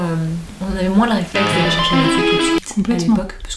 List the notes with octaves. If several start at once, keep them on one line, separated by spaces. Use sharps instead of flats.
G#2
E3
D5
C6
C4
E4
G#4
E4